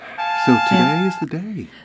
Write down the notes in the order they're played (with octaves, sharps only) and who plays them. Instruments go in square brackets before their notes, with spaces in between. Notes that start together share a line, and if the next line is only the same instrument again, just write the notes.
[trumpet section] F5 G#5 A5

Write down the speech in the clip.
so today is the day.